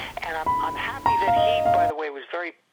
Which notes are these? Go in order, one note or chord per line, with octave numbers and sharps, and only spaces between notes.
B5
A#5
F5
D#5
F5